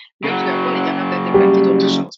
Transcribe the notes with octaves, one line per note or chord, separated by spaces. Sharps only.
C#3 F#3
G3